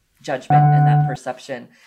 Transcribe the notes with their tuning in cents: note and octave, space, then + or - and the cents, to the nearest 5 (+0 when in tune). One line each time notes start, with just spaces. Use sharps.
D3 +0 F#5 +0